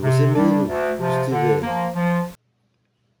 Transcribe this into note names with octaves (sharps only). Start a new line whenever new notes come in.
C3
G3 D4
D2
C3 F3
D3
F3 A#3
F3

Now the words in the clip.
você mesmo estiver